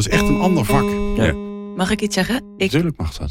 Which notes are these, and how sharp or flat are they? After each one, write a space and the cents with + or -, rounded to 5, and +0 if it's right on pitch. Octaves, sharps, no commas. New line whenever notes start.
G#3 -25
G#3 -35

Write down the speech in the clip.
Dat is echt een ander vak. Mag ik iets zeggen? Ik, Natuurlijk mag dat.